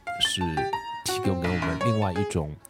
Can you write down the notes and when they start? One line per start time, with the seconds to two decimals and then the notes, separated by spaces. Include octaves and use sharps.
0.07 F5
0.25 A6
0.41 A5
0.57 G4
0.73 A#5
1.08 F#4
1.24 C4
1.44 A#1
1.62 F#2
1.81 C#5
2.02 A5
2.16 G#4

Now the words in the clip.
是提供给我们另外一种